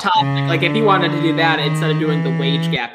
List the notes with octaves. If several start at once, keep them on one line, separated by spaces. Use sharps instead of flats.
C#3
D3
D#3
E3